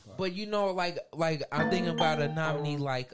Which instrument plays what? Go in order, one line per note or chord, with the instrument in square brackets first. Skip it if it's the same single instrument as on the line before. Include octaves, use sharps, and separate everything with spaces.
[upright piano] A2 B4 A6 [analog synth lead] A#3
[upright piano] G5 G7
[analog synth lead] D3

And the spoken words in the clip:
pot. but you know like like I'm thinking about a nominee like